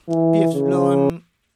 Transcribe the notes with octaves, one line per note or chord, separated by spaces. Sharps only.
E3
C#3